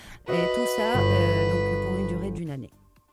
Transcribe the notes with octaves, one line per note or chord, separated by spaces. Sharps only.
F#4 B4 D#5 E5
G1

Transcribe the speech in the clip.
Et tout ça, donc, pour une durée d'une année.